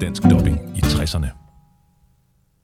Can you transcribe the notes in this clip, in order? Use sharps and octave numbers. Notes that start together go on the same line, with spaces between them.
G2 F3 B3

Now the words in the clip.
dansk dubbing i 60'erne.